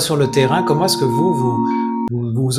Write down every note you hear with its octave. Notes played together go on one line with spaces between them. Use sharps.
A#3 A#5
F4
F4
A#3 A#5
C#4
A#3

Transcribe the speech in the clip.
sur le terrain, comment est-ce que vous, vous, vous